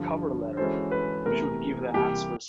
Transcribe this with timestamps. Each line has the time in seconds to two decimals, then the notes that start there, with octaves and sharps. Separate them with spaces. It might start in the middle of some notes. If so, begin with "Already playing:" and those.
Already playing: G2 D3 F3
0.57 E3 G#3 C#4 F#4 A4 C5
0.91 B4
1.26 E2 C3 E3 A3 A#4
1.94 C3 E3 G3 A#3 G4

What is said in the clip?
cover letter should give the answers